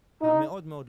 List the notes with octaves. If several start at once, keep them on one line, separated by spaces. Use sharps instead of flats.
D#4